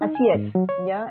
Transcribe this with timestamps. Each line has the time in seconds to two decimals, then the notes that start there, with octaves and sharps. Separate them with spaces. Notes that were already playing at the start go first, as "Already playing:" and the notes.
0.01 D#4
0.15 G#5
0.34 G#2
0.55 F#3
0.69 C#5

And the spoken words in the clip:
Así es, ¿ya?